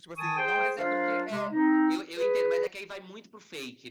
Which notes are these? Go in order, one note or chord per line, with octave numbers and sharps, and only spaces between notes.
D#3 G#5 A5 C#6 D#6
G#4 C5 G5
F#3 D4 F4 A#4 C5 F5
C3 G#3
C4 D#4
G#4 B4